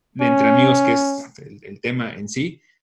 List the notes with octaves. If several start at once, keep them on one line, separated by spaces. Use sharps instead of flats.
C#4